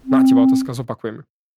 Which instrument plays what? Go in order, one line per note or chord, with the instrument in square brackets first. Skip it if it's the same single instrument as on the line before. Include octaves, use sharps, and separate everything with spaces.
[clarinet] C4